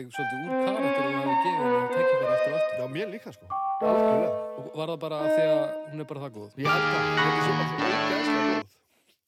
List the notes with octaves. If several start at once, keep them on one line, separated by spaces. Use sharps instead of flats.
G5
C4
C#4
A#5
B3
C5
D#5
G5 C#6 D6
A3 B4 D#5
D#4
D#3 G4 G#4 D6 F6
F#5 B5 C#6 A#6
A2 D4
A3